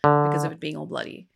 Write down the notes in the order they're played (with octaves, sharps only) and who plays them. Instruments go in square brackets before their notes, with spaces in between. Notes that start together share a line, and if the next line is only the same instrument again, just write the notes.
[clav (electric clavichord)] D3